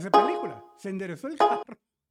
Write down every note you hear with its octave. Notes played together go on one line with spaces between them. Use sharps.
F4 G#4
F4 G#4